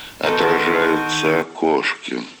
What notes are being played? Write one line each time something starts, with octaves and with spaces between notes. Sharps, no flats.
D#3 B3 D#4 F#4 A4 C5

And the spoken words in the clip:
отражаются окошки,